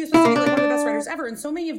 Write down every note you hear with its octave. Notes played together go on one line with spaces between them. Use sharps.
E4
A#3
D4
D4
D4